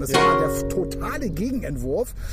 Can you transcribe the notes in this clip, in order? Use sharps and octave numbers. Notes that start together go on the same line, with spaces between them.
C#3 F#4 A#4 C6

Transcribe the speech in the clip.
Das ist ja, Ja. mal der totale Gegenentwurf